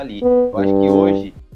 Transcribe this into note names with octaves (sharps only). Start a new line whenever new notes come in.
B3
G2